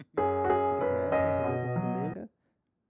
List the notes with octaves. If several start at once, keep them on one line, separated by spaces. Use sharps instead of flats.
F#2 G#4
F#4
F#2 G#4
F#2 B4
F#2 D#5
B2
F#3